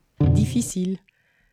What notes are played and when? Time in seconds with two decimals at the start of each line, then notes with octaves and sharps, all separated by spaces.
0.20 D3
0.23 F2
0.26 B2